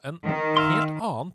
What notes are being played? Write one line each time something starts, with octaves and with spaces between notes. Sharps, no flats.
D#3
E5 F5 C6